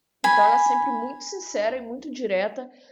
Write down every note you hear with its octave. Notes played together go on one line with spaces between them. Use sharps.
G#5 B5